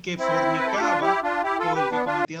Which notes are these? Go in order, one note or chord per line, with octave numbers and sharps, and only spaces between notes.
C4 E4
B4
A4
G4
D4 F4
E4 G4
D4 F4
E4 G4
F4 A4
G4 B4
B3 D4
D4 F4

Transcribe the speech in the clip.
que fornicaba o el que cometía